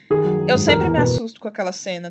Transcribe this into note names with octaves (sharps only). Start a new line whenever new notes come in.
D#3 G#4
F#3
F#3
G#2
E2 A#4
E2
B2 B4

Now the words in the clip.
Eu sempre me assusto com aquela cena.